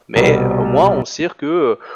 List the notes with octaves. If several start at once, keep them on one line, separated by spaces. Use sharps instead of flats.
C2 B2 G3